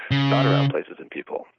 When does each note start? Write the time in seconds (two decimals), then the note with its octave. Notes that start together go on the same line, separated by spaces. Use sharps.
0.11 C#3